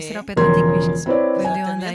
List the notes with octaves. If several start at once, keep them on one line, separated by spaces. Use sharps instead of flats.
E1 C#3 F3 A#4 C6 G#6
C4 E4 B4 C#5 D5
G#5